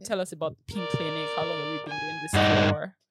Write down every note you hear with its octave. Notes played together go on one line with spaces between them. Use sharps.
A#4 D5
G#5
G2 D#4 D5 F#5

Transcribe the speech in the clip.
Tell us about the Pink Clinic. How long have you been doing this for?